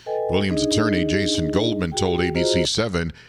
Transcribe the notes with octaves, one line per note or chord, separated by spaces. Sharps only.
A4 B4 D#5 G5 G#5
D4 D#4 G#4 D#5
F#4 G#4 G5
F4 F#4 G#4 C5 D#5 A#5